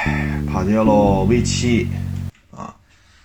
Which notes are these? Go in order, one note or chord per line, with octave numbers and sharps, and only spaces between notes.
D2
D2 C#4
F#1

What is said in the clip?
帕杰罗 V 七 啊、